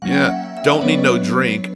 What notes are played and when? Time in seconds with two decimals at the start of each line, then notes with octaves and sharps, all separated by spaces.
0.02 F#3 A#3 C#4 F#5
0.12 G5
0.22 E5 F#5
0.57 E5
0.65 D#5
0.72 D5
0.81 F#3 B3 D4 B4 C#5